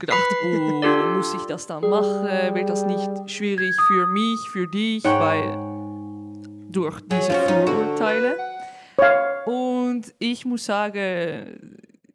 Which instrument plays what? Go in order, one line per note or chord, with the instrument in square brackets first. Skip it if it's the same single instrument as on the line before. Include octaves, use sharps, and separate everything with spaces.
[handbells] B4 B5 B6 C7
D4 F4 G4 A4 D5
[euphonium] G3 [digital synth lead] G#4
[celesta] G#6
D#6
[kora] G#2 C#5 F#5 G5
[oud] F#3 [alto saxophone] G#4
[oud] F3 C#4 F#4 [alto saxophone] F4
[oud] C#4 D#4
[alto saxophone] D3 [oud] F#4
[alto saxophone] B4
F#5
[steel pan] C#5 F5